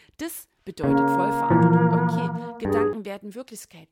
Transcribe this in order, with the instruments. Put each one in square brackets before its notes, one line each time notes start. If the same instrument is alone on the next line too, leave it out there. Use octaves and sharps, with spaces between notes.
[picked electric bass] C#3 [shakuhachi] A#3
[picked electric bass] A#2 E3 F3
[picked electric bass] G2 [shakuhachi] G#4